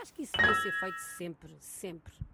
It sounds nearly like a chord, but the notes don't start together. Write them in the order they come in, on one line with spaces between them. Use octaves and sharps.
F#7 A#6 G#6 E6